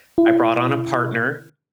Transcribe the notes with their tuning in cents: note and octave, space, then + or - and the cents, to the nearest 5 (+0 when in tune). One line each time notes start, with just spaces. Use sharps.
E4 +30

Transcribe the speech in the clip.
I brought on a partner